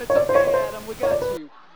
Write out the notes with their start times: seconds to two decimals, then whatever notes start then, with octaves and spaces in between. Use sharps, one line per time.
0.10 C#5
0.16 D5
0.29 C5
0.35 C#5
0.47 C#5
0.54 C5
1.03 C#5
1.11 D5
1.22 B4